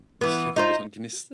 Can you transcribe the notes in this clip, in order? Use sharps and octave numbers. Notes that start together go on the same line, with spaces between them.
E3 B3
D#4 F4 C5